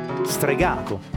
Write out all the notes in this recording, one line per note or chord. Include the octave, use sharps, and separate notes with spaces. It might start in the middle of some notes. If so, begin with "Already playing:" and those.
Already playing: B2 E3 E5
C#3 F#3
F#4
E3 G#3
F#3 B3 F#4
E5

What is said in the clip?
stregato